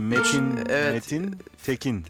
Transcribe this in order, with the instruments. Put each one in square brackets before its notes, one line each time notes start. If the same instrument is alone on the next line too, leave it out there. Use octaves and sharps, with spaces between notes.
[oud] A#3 A4 A#4 [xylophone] F6
[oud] D4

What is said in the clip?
Metin, Üç- evet. Metin Tekin.